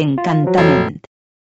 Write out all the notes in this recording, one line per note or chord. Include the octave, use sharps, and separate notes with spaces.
F4
F3 F#3
F1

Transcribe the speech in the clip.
encantament